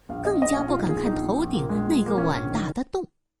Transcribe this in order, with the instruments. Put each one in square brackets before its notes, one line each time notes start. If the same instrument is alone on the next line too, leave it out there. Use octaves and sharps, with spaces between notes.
[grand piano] A#1 F5
A#2 D#5
A#1 D#5
A#2 C#4
F4
A#1 D#4
A#2 G#4
A#1 D#4
A#2
A#1
A#2 A#3
A#1 G#3
A#2
A#1
A#3
A#2 C#4
A#1
D#3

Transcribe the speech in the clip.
更加不敢看头顶那个碗大的洞。